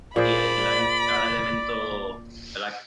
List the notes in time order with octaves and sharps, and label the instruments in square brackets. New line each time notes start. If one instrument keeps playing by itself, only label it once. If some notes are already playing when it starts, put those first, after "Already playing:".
[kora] A#2 G#4 C5 [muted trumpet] D5 [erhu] B5